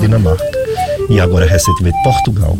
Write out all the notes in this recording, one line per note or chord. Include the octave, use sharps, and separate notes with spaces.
A#4
D5
C5
A4
F#5
D5
G4
G4
A4
A#4
D5
C6
G5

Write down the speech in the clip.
Dinamarca. E agora recentemente Portugal